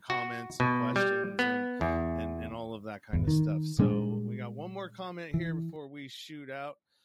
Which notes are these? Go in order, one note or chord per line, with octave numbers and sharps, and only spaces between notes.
F#4
B2
G3
B3
E2
G#1 E2
D#3
A#2 G3 G#3 D4
E3